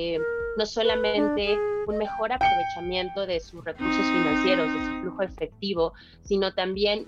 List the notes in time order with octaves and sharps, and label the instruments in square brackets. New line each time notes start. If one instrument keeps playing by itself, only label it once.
[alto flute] A#4
B4
D4
G#4
D#5
G5
[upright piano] G5 C#7 G7
[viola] C4 D#4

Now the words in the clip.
no solamente un mejor aprovechamiento de sus recursos financieros, de su flujo efectivo, sino también